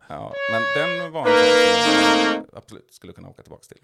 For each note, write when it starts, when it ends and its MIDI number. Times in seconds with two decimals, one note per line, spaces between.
0.33 1.03 73
1.26 2.36 58
1.26 1.75 63
1.26 1.75 70
1.26 1.75 71
1.86 2.36 57
1.86 2.36 60
1.86 2.36 63